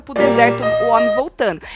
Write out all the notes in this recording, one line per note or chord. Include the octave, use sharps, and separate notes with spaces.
A#2 G3 A#3 D5
D#5
D#5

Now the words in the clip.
pro deserto, o homem voltando.